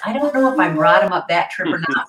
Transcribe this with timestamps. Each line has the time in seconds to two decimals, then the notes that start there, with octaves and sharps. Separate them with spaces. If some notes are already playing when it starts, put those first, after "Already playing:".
0.20 D5
0.35 C5
0.55 D#4
0.77 D#5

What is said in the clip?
I don't know if I brought them up that trip or not.